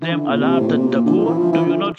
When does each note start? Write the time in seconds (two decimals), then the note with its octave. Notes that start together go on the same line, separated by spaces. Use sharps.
0.02 E3
0.13 D3
0.30 A#2
0.40 C3
0.61 A2
0.68 A#2
0.79 C3
0.87 A#2
1.06 D3
1.18 F3
1.25 E3
1.38 F3
1.52 E3
1.66 D3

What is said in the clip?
them, Allah tattaqun? Do you not